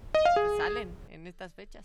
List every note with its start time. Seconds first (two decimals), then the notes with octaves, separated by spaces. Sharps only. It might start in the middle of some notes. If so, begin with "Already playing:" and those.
0.15 D#5
0.25 F5
0.36 G#4